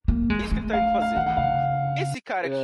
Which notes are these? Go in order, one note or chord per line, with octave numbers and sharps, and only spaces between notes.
A#3
G#3
A3
F5
F5
D#3 F#5
F#5
C#3 F5